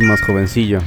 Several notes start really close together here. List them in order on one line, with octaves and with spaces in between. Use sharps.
A#6 D7 F6